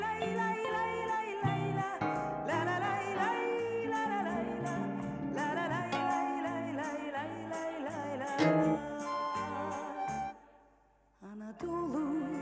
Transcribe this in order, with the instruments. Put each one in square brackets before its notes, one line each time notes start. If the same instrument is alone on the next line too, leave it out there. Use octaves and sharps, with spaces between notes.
[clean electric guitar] F#3 G4 F5
F#4 C5
B2 D#3 F#4 G#4 F5
[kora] D#3 G#3 B3 C#4
A#2 G#3 D#4
B3 C4 D5
G3 D4 F#4 D5
[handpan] C#4
G#3
G#3
A#3
C#3
G3
D#3
C#4
F#4
C3
[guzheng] C#4 F#5
D#3 E3 G#4
[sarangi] C6
G3
G5